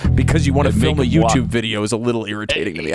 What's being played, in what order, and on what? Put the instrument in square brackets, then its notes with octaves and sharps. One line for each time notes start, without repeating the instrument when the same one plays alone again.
[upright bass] E1 E2